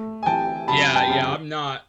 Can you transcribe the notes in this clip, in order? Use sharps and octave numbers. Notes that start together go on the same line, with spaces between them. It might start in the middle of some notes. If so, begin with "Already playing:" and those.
Already playing: A3
G#5
E3 G5 A5
F#2 A5 B5
G5 A5
C#3 A5